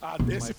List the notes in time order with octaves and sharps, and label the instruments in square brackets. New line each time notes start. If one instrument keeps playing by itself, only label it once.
[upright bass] B2